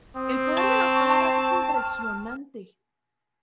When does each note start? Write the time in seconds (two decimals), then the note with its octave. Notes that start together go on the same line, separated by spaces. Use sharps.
0.15 C4 D#6
0.58 A5 C#6
1.17 C#6
1.76 F6